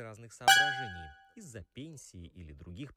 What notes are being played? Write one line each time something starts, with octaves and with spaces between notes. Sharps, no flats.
G5 F#6 G#6